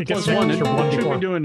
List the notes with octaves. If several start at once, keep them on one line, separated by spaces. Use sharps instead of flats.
G#3
A3
F#4
C4
A#3
F#4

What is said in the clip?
it gets an one. It, extra it should be doing